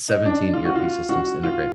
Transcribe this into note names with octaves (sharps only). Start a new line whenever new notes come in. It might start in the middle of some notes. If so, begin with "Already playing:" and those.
D#4
D4
F4
F#4
F4
F#4
F4